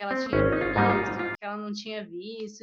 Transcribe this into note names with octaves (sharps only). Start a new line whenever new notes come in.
C4
G#1 C#4
D#4
F4
G#2 G3 A#3 D#4
F4
F4